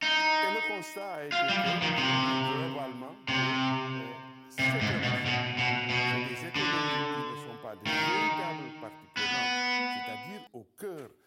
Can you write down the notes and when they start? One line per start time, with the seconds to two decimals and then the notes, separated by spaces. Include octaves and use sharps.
0.02 D#4
1.32 F4
1.49 G3
1.66 F3
1.82 D#3
1.98 C3
3.28 C3
4.59 C3
4.81 G#2
5.03 B2
5.25 B2
5.58 B2
5.90 B2
6.56 D3
7.87 D#3
9.17 B3